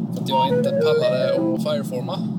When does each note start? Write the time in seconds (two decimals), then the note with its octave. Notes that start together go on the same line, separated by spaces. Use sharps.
0.32 A#5
0.50 B4
0.64 C#5
0.78 A#4
1.01 D#5
1.21 C#5
1.36 E4